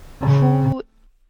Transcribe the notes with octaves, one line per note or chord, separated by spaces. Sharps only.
C#3